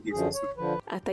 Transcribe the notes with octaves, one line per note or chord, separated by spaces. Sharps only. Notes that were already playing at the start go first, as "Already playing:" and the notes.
F#2 D3 F3 G#4
C#5
D3 F3 B4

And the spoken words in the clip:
Y es así. Hasta